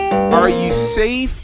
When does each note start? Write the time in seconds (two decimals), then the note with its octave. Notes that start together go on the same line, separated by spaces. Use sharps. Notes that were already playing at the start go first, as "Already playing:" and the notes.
Already playing: G4
0.11 G2
0.31 A#3
0.50 F2
0.69 A#2 A#4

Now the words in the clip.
Are you safe